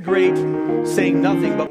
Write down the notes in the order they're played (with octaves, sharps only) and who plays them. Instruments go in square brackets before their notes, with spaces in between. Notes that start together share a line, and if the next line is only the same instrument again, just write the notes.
[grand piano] C#4 [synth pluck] F#4
[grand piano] D#3
D#3
D#3
[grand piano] A#3 [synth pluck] F4
[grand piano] D#3
[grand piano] A#3 [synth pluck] C#4
[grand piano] D#3
F3
G#3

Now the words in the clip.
great, saying nothing but